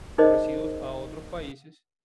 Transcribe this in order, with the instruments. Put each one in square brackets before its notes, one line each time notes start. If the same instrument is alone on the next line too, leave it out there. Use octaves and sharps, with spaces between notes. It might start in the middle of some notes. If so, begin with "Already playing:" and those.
[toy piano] D#4 G#4 A#4 C5 D5 D#5